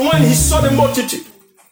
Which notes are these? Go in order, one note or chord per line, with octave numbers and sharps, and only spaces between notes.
D#3
C#2
A#2